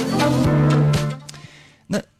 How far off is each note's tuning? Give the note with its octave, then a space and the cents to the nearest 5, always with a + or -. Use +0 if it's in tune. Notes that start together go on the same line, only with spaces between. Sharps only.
B3 +0 D#4 +0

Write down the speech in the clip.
那